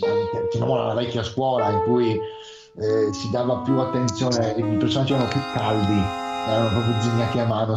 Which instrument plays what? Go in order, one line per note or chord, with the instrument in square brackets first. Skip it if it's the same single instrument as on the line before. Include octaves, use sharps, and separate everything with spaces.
[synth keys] A#4
A4
[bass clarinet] C#4
B3
E4
G#2
D#4
[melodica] C4 G#4 F5 D#6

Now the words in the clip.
diciamo, alla vecchia scuola in cui eh, si dava più attenzione, i personaggi erano più caldi, erano proprio disegnati a mano,